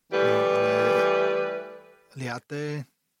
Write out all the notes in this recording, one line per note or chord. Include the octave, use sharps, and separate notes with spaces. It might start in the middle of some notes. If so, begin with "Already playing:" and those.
E3 G3 A3 G4 B4